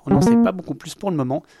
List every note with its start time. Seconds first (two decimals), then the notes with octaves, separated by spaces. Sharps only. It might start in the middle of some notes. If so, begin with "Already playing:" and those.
0.11 G3
0.16 C#3
0.21 F#3
0.26 A#3